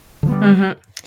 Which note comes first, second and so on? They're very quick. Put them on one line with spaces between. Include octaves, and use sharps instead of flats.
D3 F3 B3 G3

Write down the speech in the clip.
Mmh